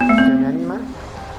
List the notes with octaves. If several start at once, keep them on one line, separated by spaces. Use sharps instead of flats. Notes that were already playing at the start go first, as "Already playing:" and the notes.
B3
A3
C4